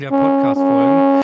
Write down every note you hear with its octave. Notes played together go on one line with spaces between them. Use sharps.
C#4
C#4